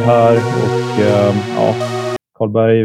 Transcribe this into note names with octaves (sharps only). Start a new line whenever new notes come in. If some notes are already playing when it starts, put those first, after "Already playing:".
Already playing: B2 A#4
F#4
A#2 F#4
D#5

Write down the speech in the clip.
här och eh, ja, Karlberg,